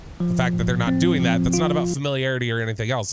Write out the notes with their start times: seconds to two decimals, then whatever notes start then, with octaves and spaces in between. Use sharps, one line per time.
0.20 F3
0.53 A2
0.87 C4
1.20 F3
1.54 F4